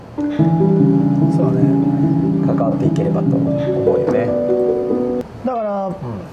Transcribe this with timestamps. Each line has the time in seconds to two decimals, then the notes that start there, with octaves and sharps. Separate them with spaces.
0.18 D4
0.39 E3
0.60 G3
0.79 C#3
1.00 D4
1.21 E3
1.42 G3
1.62 C#3
1.82 D4
2.03 E3
2.23 G3
2.44 C#3
2.64 D4
2.84 E3
3.05 G3
3.26 C#3
3.47 D5
3.66 F#4
3.87 B4
4.08 B3
4.28 D5
4.48 F#4
4.68 B4
4.90 B3